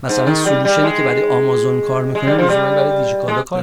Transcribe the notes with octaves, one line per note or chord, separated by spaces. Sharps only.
G#2
D#3
G3
G3
G#3
G#3
G3
F3
G3
G#3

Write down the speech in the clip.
مثلا solution ی که برای آمازون کار می‌کنه لزوما برای دیجیکالا کار.